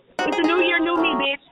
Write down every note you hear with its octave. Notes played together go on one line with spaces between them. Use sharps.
D#4 F#4 G4 C5 D#5
G#4
G#4
D#4 G4 C5 D#5
F#3 A3 C#4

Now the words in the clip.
It's a new year, new me, bitch.